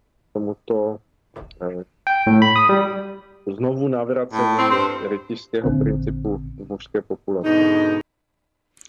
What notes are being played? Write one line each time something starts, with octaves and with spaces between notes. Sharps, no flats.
G5
A2
B5
D#6
G3
A2
C4
G2 C5
A1 A#2 D3 C4
G#2 B2 D3 D#4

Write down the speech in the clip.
tomuto znovu navracení rytiřského principu v mužské populace.